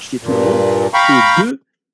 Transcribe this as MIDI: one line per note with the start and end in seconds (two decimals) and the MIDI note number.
0.23 0.87 43
0.23 0.87 46
0.94 1.41 77
0.94 1.41 79
0.94 1.41 82
0.94 1.41 83
0.94 1.41 85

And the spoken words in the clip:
chier tout le monde. Et deux,